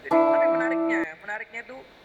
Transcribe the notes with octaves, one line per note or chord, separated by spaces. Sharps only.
D4 E4